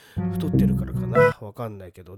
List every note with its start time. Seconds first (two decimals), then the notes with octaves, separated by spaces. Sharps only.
0.16 G2 F3 F#3
0.53 C2
0.94 B2 F#3
1.15 A2 D3 A3 B4 E5